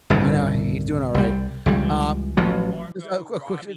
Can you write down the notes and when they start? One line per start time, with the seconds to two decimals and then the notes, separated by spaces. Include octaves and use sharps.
0.10 G1 C2 A2 C#3
1.14 C2 G3
1.66 C#2 E3 G3
2.37 A1 F3 F#3